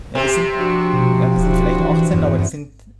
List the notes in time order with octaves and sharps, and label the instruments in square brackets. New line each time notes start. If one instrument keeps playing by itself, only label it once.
[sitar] C3
[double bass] F3 [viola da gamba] D4 F#4
[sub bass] B2
[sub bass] D#1 [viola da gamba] D4 E4 F#4
[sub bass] E3
[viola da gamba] E2 [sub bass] G2